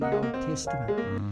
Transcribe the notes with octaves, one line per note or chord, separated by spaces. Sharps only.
A#3 A#4 D#5 F#5
G#3
A#3
C4
A#4 C#5 F5 G#5
G#3
A#3